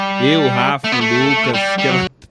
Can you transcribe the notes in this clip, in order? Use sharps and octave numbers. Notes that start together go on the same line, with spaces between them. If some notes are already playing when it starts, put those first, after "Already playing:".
Already playing: G3
A3
B3
A3
G3
G3
F#3